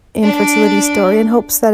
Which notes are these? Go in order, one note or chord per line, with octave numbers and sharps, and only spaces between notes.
D4 D5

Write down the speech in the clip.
infertility story in hopes that